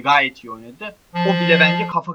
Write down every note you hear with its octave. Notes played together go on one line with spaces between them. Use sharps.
F3